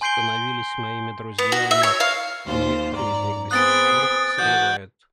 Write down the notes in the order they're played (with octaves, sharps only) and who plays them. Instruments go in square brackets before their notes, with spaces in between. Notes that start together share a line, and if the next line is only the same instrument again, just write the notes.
[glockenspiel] G#5 C6 G6 C7 D7 G7
[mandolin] B3
F#4
E5
C#5
F5
[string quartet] D#2 F4 C5
G#2 D5 A#5
[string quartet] B3 C4 G#4 [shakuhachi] D#6 [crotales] F#6 A6 D7
[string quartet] E3 F#4 A4 [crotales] G6